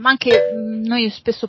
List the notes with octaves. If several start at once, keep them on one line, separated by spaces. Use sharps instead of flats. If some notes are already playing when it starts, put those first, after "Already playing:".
B4 D5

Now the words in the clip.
anche noi spesso